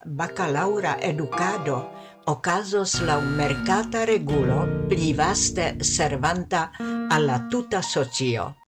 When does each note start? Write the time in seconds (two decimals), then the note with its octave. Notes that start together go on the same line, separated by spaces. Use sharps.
0.18 C3 A#4 A#5
1.32 E3 G3 F5 G#5 D6
2.94 G#1 B2 F6
3.57 A#3
4.29 D1 A#1 F2 D3 A#4 D#5
6.80 A#3
7.84 A#5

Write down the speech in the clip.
baccalaura educado ocasos la mercata regulo pli vaste servanta alla tuta socio.